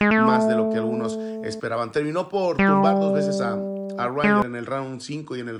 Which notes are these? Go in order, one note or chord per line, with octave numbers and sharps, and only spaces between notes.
G#3
A3
G3
G#3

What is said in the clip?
más de lo que algunos esperaban. Terminó por tumbar dos veces a, a Ryder en el round 5 y en el